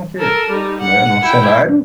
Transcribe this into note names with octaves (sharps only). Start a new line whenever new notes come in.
A4 A#4
G3 D#4
F#5
E4 G5